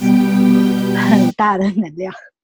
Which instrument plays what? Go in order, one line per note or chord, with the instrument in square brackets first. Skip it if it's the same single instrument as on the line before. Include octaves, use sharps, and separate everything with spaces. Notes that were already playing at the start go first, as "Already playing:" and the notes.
Already playing: [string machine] B2 G3 B3 G4 G5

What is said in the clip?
很大的能量。